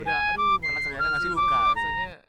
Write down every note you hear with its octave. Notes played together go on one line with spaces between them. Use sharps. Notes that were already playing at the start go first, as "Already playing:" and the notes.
G#5
D6
C7
F6
D6
A#5